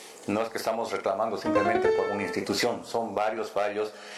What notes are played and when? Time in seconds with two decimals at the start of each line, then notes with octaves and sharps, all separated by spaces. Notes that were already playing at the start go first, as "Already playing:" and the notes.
1.46 D#4
1.55 C5
1.65 F4
1.75 F#4
1.85 A4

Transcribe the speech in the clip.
no es que estamos reclamando simplemente por una institución, son varios fallos,